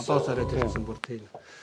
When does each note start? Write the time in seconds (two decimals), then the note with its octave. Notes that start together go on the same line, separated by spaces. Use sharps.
0.08 G4 G#4 A#4 C5 C#5 F#5
0.38 A#1 F2 C#3 C5 B5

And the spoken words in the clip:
Холоос ороод ирсэн бүр тийм.